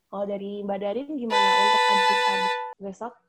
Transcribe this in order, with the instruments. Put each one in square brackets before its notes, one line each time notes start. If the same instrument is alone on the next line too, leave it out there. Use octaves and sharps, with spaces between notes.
[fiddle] B4 A5